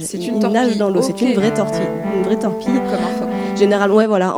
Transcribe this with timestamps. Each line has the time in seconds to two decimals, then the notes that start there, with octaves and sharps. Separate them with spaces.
0.16 A3
0.78 G3
1.40 D3 A3
1.72 E3
2.03 G3 A3
2.65 G3 B3
2.97 A3
3.28 G3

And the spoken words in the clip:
C'est une il nage dans l'eau. C'est une vraie tortille, une vraie torpille. Comme un phoque, quoi. Généralement, ouais, voilà.